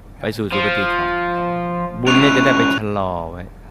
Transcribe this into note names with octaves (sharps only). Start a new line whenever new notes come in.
F3
C#2 A2 C#6 F#6 F7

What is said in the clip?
ไปสู่สุคติก่อนบุญเนี่ยจะได้ไปชะลอไว้